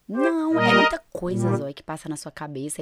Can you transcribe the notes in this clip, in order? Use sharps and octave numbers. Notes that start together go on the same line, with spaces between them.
G4 C5
A#2 G3 A#4 D#5
A#2 G3